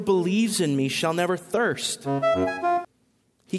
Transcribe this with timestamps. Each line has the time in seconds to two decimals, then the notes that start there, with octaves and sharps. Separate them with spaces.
2.05 C#3
2.22 E5
2.34 F#2
2.47 G#5
2.63 F4